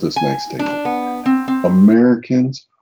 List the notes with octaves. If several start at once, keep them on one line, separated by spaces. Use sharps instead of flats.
G#5
D4
B3
C4
C4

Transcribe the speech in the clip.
this next statement. Americans